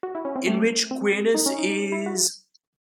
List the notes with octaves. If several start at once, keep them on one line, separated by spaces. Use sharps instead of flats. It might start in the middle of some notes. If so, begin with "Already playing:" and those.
F#4
E4
C#4
C4
A3
C4
D#4
C#4
D#4
E4
F#4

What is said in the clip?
in which queerness is